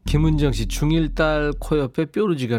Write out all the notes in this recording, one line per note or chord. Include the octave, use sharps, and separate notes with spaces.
E1 C#4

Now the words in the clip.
김은정 씨, 중1 딸코 옆에 뾰루지가